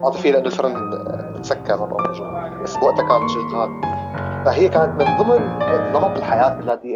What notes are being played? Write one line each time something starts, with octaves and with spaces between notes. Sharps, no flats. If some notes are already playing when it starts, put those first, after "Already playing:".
Already playing: F3
F#3
F#3
G#2 D#6
A1
C2
F3
F3 D6
C2
G3
A5
A#5
D#3
B5
C6
A#3 C#6
G3
F#1 G#5
F#1
F#1
E2
G5
A#1 G#5
A#1
D5
G#2 D#5
A#1
B1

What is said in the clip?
عاطفي لأنه الفرن تسكر ما بقى موجود. بس بوقتها كان شغال فهي كانت من ضمن نمط الحياة بالتي